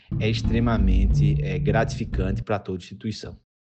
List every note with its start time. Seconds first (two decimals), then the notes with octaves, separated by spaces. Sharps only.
0.12 A2 C4
0.44 A#3 C#4
0.78 G#1 E2
1.10 D3
1.68 E1
2.12 A#1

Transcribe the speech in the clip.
é extremamente é, gratificante para toda instituição.